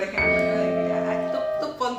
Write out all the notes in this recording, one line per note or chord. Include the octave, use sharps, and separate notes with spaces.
F2 G4 D#5 E5 C#7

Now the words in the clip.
ejemplo, ¿no? De que ah, tú, tú, pon